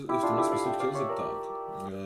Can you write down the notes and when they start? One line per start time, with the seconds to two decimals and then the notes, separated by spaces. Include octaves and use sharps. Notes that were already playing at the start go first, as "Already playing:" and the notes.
0.09 E4 G4
0.23 D4 F4
0.33 E4 G4 A4
0.51 D5 F5
0.66 E5 G5
0.80 D5 F5
0.95 C#5 E5
1.09 A#4 D5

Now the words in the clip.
v tomhle smyslu chtěl zeptat, eh,